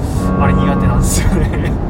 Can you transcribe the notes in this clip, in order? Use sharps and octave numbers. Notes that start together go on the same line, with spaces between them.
C#2 F#2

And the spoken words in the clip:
あれ苦手なんですよね